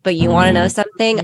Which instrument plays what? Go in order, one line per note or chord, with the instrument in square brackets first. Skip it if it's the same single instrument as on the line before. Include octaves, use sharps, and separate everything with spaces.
[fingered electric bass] F#2 C3 F3 A#3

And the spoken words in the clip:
But you want to know something?